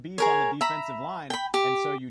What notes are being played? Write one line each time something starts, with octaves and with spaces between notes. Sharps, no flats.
G#4 A#4 C#5
E5 A#5 B5
G5 B5
G4